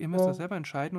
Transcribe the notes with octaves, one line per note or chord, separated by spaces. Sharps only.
F#3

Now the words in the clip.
ihr müsst das selber entscheiden